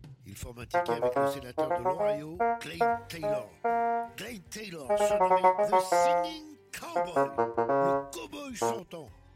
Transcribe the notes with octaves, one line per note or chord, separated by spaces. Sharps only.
F3
A#2
B2
C#3
D#3
F3
F#3
G#3
A#3
A#3
G#3
A#3
G#3
G#3
G#3
F#3
F#3
F#3
G#3
F#3
F3
F3
C#3
A#2
A#2
C#3
A#2